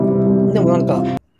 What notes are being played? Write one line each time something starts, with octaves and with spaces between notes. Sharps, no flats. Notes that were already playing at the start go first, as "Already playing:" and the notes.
Already playing: C3 E3 G3
C4
G3
C3
E3
C4
F4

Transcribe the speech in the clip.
でもなんか、